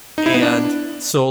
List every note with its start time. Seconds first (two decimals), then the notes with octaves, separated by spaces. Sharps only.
0.18 D#4
0.26 E4
0.34 B3
0.42 D4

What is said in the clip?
and so